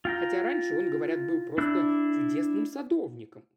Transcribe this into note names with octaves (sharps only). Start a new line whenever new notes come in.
F4 G5 A#5
D4 E4 F#6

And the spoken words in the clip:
Хотя раньше он, говорят, был просто чудесным садовником.